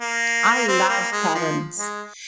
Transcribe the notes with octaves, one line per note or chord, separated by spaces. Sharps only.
A#3
C4
A#3
G#3
F3
G#3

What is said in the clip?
I love patterns